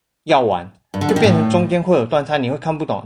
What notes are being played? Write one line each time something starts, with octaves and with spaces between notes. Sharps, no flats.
G2
D3
F#2
D#3
A2